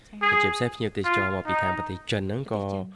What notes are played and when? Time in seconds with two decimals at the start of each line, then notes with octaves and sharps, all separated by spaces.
0.22 G#4
1.05 F4
1.46 D#4